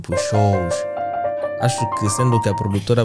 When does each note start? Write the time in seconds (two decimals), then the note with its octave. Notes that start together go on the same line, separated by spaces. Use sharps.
0.12 C5
0.17 D5
0.34 F5
0.53 C5
0.71 D5
0.97 F5
1.13 F5
1.24 D5
1.43 D5
1.60 G5
1.78 A#5
1.92 C6
2.06 D6
2.18 C6
2.32 A#5
2.51 A#5